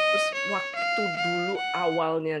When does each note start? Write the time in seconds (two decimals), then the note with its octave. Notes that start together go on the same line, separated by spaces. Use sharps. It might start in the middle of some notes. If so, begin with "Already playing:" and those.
Already playing: D#5
0.34 C#5
0.75 F5
1.17 F5
1.57 F#5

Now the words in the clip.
Terus waktu dulu awalnya